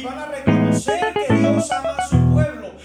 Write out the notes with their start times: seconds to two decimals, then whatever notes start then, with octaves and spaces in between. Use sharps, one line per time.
0.47 A2 E3 G#3 B3 D#4
0.88 G#4
1.02 A4
1.16 G#4
1.30 A2 G#3 C#4 E4 A4
1.44 E5
1.57 E5
1.72 F#5
1.84 E5
1.99 F#5
2.12 E2 B2